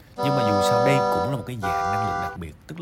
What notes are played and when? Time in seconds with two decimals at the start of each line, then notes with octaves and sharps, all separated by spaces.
0.18 G3 B3
1.63 G4 B4 F5